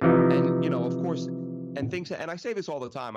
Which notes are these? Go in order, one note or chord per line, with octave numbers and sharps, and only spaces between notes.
C3 E3 F3 D#4